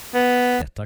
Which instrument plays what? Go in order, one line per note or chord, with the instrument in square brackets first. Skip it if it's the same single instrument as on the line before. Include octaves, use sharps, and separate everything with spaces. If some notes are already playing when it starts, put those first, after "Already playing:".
[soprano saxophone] B3